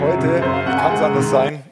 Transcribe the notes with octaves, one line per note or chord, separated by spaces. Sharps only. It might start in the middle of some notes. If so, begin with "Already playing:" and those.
Already playing: F#2 C#3 F#3
C#3
F#2 C5
F5
F#2 F#5
G#5
G#3 F#5
D#3